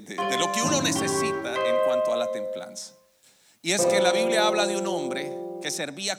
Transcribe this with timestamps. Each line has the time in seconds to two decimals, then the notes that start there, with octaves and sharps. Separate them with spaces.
0.18 G3 F4 D5
0.62 F#2 A2 D#3
0.95 G4 C#5
1.55 C5 D#5 B6
3.79 F3 G3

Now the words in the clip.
de lo que uno necesita en cuanto a la templanza. Y es que la Biblia habla de un hombre que servía